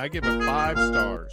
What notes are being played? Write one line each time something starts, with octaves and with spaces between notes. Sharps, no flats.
A#2 A#4
G#4
G#4
A#2 F5
F5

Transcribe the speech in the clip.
I give it five stars.